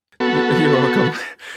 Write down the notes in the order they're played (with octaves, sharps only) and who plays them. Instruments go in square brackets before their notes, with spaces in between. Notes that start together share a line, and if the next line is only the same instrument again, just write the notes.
[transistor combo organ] B3 F#4 A4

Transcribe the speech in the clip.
You're welcome.